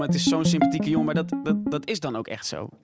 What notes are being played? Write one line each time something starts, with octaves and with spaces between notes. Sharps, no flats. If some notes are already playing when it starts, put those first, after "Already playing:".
Already playing: D#5
F3
C#4
F3
C#4 F5
G#3
A#3
F3
C#4
G#3
C#4